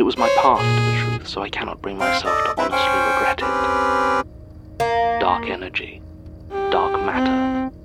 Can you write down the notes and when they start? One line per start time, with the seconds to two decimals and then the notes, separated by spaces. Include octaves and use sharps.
0.18 C5 C#5
0.56 A#2 G#4
2.00 C4 F5 G5 C6
2.25 A4 D5 D#5
2.58 C4 E4 B4 E5
2.72 C#4 C5 G5 C#6
3.41 C4 C#4 G4 B4
4.80 A#3
6.52 G4
7.13 C4